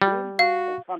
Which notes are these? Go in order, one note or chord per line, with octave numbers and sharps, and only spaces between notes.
G3
F#4 F5